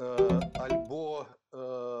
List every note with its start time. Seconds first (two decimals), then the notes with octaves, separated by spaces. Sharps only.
0.18 G4
0.30 F2
0.42 F5
0.55 F5
0.70 E4